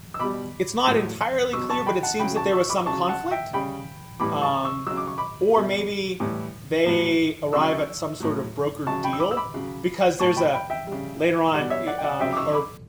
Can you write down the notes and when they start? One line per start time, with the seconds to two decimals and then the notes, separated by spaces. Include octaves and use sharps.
0.14 E6
0.19 B2 G3 B5 D6
0.87 A2 F#3
1.53 B2 F#3 C#6 E6
1.69 A5 C#6
1.86 G5 B5
2.03 F#5 A5
2.19 C#3 F#3 G5 B5
2.36 A5 C#6
2.53 C#6 E6
2.70 B5 D6
2.86 C#3 F#3 A5 C#6
3.09 F#5 A5
3.31 E5 G5
3.53 C#3 G3 G5 B5
4.20 A2 E3 G3 B5 D6
4.42 A5 C#6
4.65 C#6 E6
4.87 C#3 F#3 E6
4.97 D6
5.07 C#6
5.18 B5 D6
5.54 B2 G3
6.20 A2 E3 G3
6.87 A2 F#3
7.53 C#3 F#3 C#6 E6
8.20 A2 F#3
8.87 C#3 F#3 A5 C#6
9.04 G5 B5
9.13 E6
9.20 B5 D6
9.31 E6
9.37 B5 D6
9.54 C#3 F#3
10.20 A2 F#3 A5 C#6
10.36 G5 B5
10.53 G5 B5
10.70 E5 G5
10.87 C#3 G3
11.54 B2 G3 D5 F#5
11.70 C#5 E5
11.86 D5 F#5
11.98 G5
12.04 D5 F#5
12.20 C#3 F#3 E5 G5
12.33 D6
12.37 C#6 E6
12.53 B5 D6